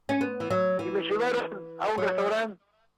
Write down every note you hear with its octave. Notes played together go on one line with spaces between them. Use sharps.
C#4
B3
E3
F#3
E3
F#3